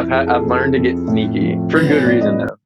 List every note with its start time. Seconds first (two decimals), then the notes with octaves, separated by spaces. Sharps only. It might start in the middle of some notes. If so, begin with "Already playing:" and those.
Already playing: F2 E4
0.11 F2 G#4
0.26 A4
0.39 F2 G#4
0.50 A4
0.76 F2
1.08 A2
1.40 F3
1.73 A2 B4
1.89 C#5
2.04 A2 D5
2.21 D#5